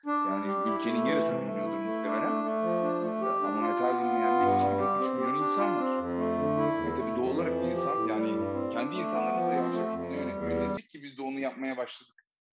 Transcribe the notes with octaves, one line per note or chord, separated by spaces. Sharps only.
D4
G3
G4
E4
A3
E3
C3
A3
E4
A3
D4
A3
A3
F3
D4
A3
G4
D4
F4
B3
F4
B3
G2
G3
G4
C4
G4
D4
F4
C4
F2
A3
D3
E4
E2
A3
F2
E3
F3
G4
A2
G3
G2
C4
D4
A3
B3
F3
C4
A3
F2
G3
E2
G3